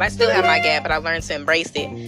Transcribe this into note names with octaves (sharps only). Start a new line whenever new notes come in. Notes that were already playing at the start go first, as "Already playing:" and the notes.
A#4
C#5
F#4
F5